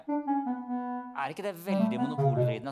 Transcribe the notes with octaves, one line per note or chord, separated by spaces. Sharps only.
D4
C#4
B3
B3
G3
A3
B3
C#3
B2